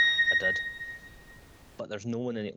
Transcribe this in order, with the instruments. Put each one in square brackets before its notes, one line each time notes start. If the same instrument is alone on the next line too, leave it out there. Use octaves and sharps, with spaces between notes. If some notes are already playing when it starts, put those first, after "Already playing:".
Already playing: [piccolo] A#6